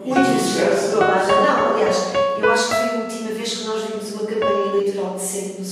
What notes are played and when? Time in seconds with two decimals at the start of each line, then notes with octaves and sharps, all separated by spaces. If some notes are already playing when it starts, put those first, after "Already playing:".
0.16 F#4
1.01 F#4
1.29 C#5
1.58 C#5
1.86 C#5
2.15 C#5
2.43 B4
2.71 E5
4.42 C#5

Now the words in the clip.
Muito elogiado por Obama. Não, aliás, eu acho que foi a última vez que nós vimos uma campanha eleitoral decente nos